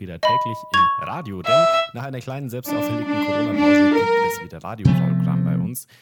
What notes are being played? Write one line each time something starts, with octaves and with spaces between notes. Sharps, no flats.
D#5 B5
C#6 G#6 F7
E5
D4
D4
D4
A#4
C3 F3 A3 B3